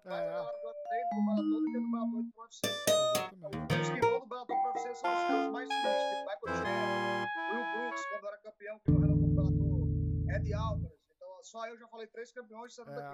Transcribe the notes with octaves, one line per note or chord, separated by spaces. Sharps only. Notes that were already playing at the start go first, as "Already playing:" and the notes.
D5
D5
F5
G#3
D#4
A#3
D5
D#5
F#3
D#2
D#3 F3 C#4
A#4
F4 F#5 G5
F4 A#4 F#5
F4 A5 C6
C#4 A4
G#5
F4 C5 D5
F2 E3 E4 C5
A#2 G3 G#5 C6
E4
C#5
A1 E2 D3